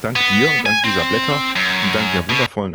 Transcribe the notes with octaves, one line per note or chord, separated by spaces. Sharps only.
B3
G#5
C4
F#2
B2